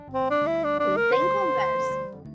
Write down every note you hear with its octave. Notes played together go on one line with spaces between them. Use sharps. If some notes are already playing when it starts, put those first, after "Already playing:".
C4
D4
E4
D4
D4
A#4
C5